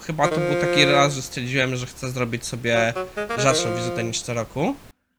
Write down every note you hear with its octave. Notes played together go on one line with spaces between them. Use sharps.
F3
D#3
F3
F#3
F#3
G#3
A#3
G#3
D#3
F3